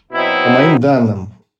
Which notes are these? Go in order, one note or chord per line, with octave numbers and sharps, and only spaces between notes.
B2 F#3 C4 D#4 E4